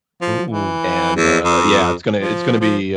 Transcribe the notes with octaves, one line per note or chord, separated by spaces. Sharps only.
F3
E3
E2
F2
F3
F3